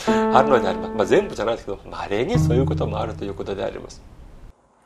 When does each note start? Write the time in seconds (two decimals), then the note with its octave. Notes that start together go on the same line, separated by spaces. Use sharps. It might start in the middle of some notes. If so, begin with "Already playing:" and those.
0.07 A3
2.35 F1 B1 D#3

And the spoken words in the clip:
あるのであります、まあ、全部じゃないですけどまれにそういうこともあるということであります。